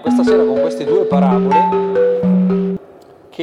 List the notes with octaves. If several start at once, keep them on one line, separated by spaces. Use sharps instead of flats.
B3
A4
C#5
A4
F#3
G4
A5
G4
B4
F#3
G4